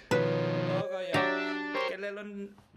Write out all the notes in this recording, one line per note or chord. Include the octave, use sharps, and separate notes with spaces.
B2 D#3 F3 B4 C#5
F#3 D4 G4 E5 A#5
G4 A#4 C5 C#5